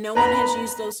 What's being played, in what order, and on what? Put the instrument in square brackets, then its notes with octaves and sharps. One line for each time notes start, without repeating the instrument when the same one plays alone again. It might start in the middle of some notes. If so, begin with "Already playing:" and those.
[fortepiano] B4 A#5 B5